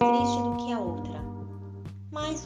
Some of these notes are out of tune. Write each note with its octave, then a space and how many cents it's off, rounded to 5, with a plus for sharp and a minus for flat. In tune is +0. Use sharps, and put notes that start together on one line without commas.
A#3 +40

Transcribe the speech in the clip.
triste do que a outra. Mas